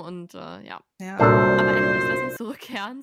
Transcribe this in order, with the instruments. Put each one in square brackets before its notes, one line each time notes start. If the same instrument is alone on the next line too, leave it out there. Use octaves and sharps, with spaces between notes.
[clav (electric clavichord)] C2 D4 A4 [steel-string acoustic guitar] F#2 A#2 [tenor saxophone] C5